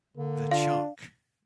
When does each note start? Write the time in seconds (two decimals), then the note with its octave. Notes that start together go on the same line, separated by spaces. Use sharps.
0.17 D3 A#3
0.51 D4 F4 F5